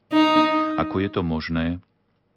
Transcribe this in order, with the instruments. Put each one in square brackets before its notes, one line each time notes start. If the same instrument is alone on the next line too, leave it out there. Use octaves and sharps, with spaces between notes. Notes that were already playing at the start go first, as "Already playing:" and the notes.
[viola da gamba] D#4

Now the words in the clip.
Ako je to možné?